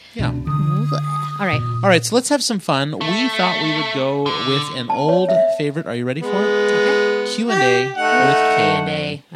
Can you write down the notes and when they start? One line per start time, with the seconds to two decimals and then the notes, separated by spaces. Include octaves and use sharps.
0.19 C#2 B2 D4
0.47 D3 D#6
1.53 A#2
3.01 A3
4.26 D3
4.90 A5
5.09 C#5
5.29 E5
6.21 G#3 B3
7.49 G4
7.96 A3 D#4 F#5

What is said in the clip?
yeah. Bleh. All right. All right, so let's have some fun. We thought we would go with an old favorite. Are you ready for it? Okay. Q and A With with K and A. K&A.